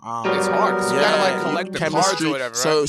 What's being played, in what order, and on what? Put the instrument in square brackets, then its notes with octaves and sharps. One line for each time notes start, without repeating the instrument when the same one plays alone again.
[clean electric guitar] F#3 G3 [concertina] B3 A#4
[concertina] G#4 B4